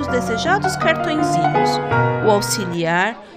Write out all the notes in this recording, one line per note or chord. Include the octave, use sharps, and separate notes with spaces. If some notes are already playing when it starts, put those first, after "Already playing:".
Already playing: F1 F2 B4 D5 B5 D6
F#3 F5 F6
F5 F6
D3
F#5 F#6
A#3 D#5 D#6
F4 F5
D3 F4 F5
F5
F#5
B3 G#4 G#5
B2 A#4 A#5